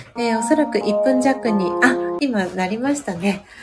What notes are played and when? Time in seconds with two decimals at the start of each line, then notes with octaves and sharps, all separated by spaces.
0.15 A#3
0.81 G#3
1.46 F3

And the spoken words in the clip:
えー、おそらく1分弱に、あ、今なりましたね。